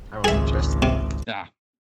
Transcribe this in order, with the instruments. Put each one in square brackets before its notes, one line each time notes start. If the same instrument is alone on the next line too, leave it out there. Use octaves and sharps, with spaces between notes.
[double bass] G#1 C#2 [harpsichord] G#4 E5
[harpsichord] C3